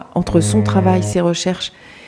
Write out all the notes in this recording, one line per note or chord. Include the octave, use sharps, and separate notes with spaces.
G#2